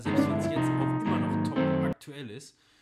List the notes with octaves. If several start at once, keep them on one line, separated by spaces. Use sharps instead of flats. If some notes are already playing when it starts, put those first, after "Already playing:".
G2 D3 F3 G#3 B3 D#4
C#4
D4
E4
E4
C2 C3 F3 D#4
D#4
G#2 D#3 F#3 A#3 D#4
D#4
F#2 D#3 F#3 A3 C4